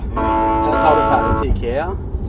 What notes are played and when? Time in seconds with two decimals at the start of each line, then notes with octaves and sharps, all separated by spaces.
0.16 A3 C#4 E4
0.72 A3 C#4 E4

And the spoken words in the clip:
Mm. Her tar du ferja til Ikea.